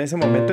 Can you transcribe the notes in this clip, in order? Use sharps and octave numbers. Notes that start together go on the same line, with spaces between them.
A#2